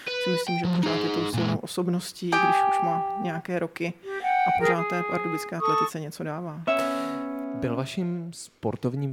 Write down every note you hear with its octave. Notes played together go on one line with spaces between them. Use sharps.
B4
G5
F3 F#3
D#4 G#4
A#2 G#3
G4 G5 G#5 D#6
G4
F#5 G5
G#4 A#4 G5
G#4
A4 C#6 D#6
B3 C#4 C#5 E5 E6